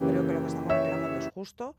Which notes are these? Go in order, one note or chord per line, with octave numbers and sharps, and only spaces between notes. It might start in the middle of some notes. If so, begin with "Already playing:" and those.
Already playing: F#2 C#3 E3 A#3 C#4 G4
C#5 E5